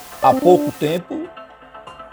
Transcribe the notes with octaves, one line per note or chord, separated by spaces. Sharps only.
D5
C4
D4